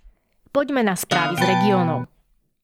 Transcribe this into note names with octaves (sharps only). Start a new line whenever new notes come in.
D3 B3 F5
B2 B4 G5 A5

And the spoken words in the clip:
Poďme na správy z regiónov.